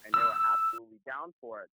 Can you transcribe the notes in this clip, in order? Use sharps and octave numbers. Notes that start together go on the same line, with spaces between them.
E6